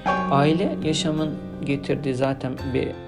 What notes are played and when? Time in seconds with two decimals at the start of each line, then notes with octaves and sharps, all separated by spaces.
0.06 F#2 C#5 G5 G#5